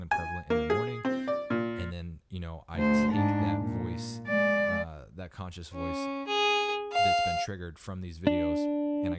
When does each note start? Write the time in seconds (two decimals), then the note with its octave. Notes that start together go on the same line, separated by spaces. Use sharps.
0.11 G#5
0.50 A#3
0.70 G#4
1.05 C4
1.28 D5
1.50 A#2
2.75 D2 C5
3.12 G#2 D4
3.57 A#2
4.27 G#3 D5
5.73 C#4
6.27 G#4
6.93 F5
8.27 D4